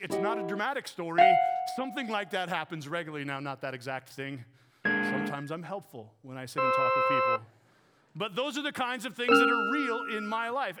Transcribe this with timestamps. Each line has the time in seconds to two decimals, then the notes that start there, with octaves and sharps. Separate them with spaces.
0.10 E4 F#4 G4 D#5 E5 F#5
1.18 F5 F#5
4.85 G#3 A#3 D4 G#6
6.58 C5 E6
9.29 C#4 A#4 E6 F6